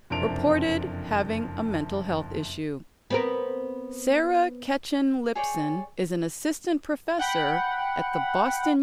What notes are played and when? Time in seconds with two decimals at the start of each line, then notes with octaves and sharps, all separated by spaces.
0.10 F#1 F2 C3 D4 D7 F7
3.10 B3 C4 A#4
5.35 G#4 C#5 D5 G5
7.19 F#5 G5 B5